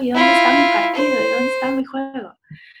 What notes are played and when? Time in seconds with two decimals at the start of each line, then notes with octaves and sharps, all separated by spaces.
0.15 E4 F4
0.95 C5